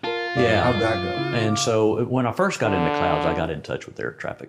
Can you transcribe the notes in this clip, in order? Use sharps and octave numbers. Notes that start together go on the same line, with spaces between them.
F4 A#4 A5
F#2 B3 D5 F5 D6
C#3 E4
A2
D3